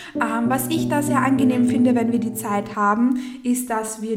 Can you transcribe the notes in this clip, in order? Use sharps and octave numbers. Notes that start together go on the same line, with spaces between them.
D4
B2
B2
B2
A2
A2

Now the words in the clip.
Ähm, was ich da sehr angenehm finde, wenn wir die Zeit haben, ist, dass wir